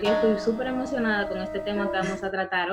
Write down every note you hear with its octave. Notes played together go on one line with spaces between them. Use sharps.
F#3 G#3 D4 D#4 D#5 E5
F4 D5 B5